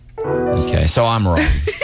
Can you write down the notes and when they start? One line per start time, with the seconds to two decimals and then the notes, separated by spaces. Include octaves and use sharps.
0.18 A4
0.24 E2 B2 B4
0.46 D5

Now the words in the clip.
Okay, so I'm wrong.